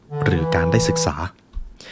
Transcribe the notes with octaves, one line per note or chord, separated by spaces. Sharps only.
D3
E3